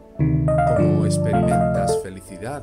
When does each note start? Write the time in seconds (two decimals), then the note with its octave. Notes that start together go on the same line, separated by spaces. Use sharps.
0.19 D2 C3 D#3
0.48 D#5
0.58 F5
0.67 D#5
0.76 G2 D3 F3 D5
1.33 D2 C3 F3 A3 F5
1.43 D#5
1.51 F5
1.61 D#5
1.75 D5
1.89 A4